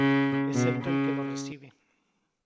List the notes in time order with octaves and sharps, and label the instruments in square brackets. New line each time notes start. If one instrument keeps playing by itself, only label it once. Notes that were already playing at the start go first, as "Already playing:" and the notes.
Already playing: [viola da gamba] C#3
B2
C#3